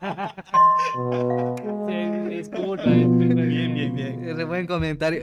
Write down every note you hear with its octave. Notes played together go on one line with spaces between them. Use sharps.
D#5 C6
B2
F5
G#3
B2 F3